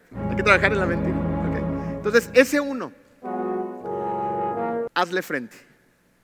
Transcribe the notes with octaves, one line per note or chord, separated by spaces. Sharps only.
A#1 F2 E3 G#3 C#4
F#3 G#3 B3 F4 F#4
C#2 F#2 A2 G#4 A#4
A#2 E3 A#3